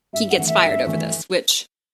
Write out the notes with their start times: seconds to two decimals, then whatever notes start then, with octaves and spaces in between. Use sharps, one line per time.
0.13 G2 E5
0.30 F#5
0.38 E3 A3
0.47 E5
0.62 G2
0.87 E3 A3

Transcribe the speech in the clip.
he gets fired over this, which